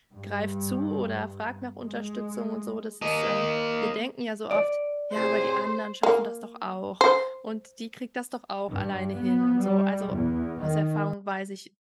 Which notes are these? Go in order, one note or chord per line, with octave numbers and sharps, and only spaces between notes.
G2
G#3
A#3 D#5
D5
A2 C3 G#4 C5
A#3
C5
G2
B3
G3
E2
D#3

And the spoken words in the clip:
greif zu oder frag nach Unterstützung und so. Das ist, ähm, wir denken ja so oft, ja, aber die anderen schaffen das doch auch und die kriegt das doch auch alleine hin und so. Also aus Erfahrung weiß ich,